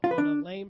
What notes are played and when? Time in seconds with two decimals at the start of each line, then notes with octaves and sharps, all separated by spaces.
0.04 F4
0.11 B4
0.18 D4